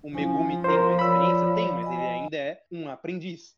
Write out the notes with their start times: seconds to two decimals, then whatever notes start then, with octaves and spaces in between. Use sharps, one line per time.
0.14 F3 C#4 E4 G#5
0.64 A#4 C5 C6
0.99 C#5 D5 B5 E6
1.83 D#5 G#5